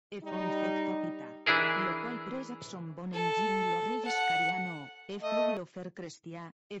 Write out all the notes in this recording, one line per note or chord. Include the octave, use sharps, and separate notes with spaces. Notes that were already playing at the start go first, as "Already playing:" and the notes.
G3 D#4
E3 D4 E4 G#4 A#4
A4
F#5
A3 D#5